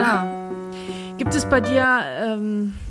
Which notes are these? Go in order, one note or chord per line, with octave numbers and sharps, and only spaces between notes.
F#3 F#5
F#3
F#3
G2
D5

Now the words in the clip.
ja. Gibt es bei dir, ähm,